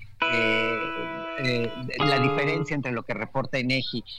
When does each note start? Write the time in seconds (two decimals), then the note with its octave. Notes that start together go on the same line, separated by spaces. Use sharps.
0.22 E4 B4
2.00 D3 G#4 F5